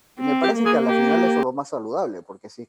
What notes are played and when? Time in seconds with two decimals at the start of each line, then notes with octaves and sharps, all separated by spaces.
0.20 C4
0.43 G4
0.56 A#3
0.66 G#4
0.89 G4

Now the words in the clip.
y me parece que a la final eso es lo más saludable, porque si es